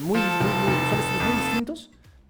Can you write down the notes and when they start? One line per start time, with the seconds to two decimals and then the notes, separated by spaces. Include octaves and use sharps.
0.14 F3 A4
0.40 F1
0.67 F1
0.93 F1
1.20 F2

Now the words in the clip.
muy, muy, muy, son estilos muy distintos.